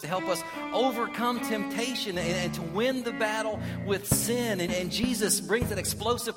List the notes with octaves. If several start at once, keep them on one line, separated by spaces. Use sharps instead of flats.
E4
D4
C#4
D2
C#4 F5
F2 A#2
C3 G#3 C#4
D2 G#3 A3
G3 A3 C4
D#2 G#2 E3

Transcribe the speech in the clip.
to help us overcome temptation and, and to win the battle with sin. And, and, Jesus brings that explosive